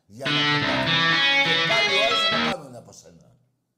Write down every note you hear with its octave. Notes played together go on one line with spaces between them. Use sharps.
D3
C2
E3
C#4
E3
G#4
C#4
E5
D#2